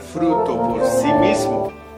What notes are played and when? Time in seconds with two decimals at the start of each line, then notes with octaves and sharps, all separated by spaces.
0.14 F3
0.30 A#4
0.36 A3 A4
0.43 A#2
0.58 A#3 A#4
0.73 A#2
0.81 C4 C5
1.03 A2 D4 D5
1.32 G3